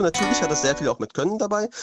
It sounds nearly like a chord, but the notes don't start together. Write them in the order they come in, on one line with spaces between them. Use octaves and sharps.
B3 F#4 D4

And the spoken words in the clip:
Natürlich hat es sehr viel auch mit Können dabei.